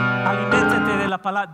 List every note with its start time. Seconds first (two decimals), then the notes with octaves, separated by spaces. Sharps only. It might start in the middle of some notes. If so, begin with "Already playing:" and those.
Already playing: B2 G3 F6
0.51 F2 D3 G#3 F6
0.61 G6
0.71 F6